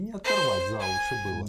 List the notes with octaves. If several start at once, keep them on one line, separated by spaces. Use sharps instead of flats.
C5
G#5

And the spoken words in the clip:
не оторвать за уши было.